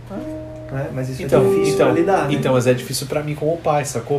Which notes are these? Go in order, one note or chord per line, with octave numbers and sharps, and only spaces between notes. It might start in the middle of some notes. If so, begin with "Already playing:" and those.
D#4
G3 B3 C#4 G4
A3 A#3